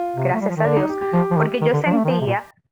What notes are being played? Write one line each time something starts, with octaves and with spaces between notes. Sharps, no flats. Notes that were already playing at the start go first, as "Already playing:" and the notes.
Already playing: F4
C3
A3
G3
F3
D#3
D3 D4
D#4
G4
G4
F3 G4
F3
D#3
D#3
D3
F3
A#3
A3
D#3
F3
C3
A#2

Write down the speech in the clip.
gracias a Dios, porque yo sentía